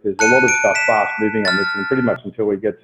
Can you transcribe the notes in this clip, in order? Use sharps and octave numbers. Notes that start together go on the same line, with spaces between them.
A5 F#6 C#7 D#7
D7
B6 E7
F6 A6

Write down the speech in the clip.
There's a lot of stuff fast moving on this and pretty much until we get